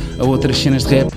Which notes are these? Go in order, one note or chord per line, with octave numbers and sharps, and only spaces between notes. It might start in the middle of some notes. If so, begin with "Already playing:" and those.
Already playing: E2 C#3 E3
E2 C#3 E3
D#3 F#3 A#3 C#4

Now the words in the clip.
a outras cenas de rap.